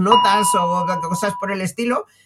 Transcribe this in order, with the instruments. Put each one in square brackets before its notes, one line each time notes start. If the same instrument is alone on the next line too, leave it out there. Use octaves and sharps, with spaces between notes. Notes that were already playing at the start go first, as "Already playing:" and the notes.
[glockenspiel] B5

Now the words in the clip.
notas o cosas por el estilo,